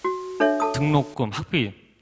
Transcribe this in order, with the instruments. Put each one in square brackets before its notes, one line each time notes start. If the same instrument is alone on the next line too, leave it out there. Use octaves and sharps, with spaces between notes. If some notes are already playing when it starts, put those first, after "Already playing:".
[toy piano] F#4
D4 A4 C#5 E5
A4 A5 D#6